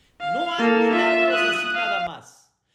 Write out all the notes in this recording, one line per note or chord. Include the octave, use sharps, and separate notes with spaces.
F5
A#3 A4
F4 E5
D#6 F#6
F5